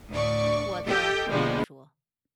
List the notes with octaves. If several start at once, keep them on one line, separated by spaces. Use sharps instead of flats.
D2 A2 D5 C#6
G4 A4 D#5 G5
B2 D3 F3 G3 G#3 A#3